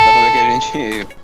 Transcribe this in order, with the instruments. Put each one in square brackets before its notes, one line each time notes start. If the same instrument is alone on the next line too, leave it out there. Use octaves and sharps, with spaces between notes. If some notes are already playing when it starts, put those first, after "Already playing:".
Already playing: [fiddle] A4